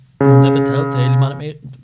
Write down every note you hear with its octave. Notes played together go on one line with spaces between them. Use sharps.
C#3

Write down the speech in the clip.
Und eben Telltale, ich meine, der Me